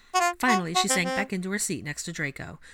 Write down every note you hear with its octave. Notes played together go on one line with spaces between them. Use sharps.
F#4
F4
F#4
F#4
C4
C4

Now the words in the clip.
Finally, she sank back into her seat next to Draco,